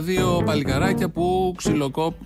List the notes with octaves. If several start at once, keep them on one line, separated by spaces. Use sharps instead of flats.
B1 G2 A#2 D3
G#2 E3 A3
D1 B1 F#2
A#1 D3 A#3
C#2
A1 B2 G#3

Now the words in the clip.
δύο παλικαράκια που ξυλοκόπ...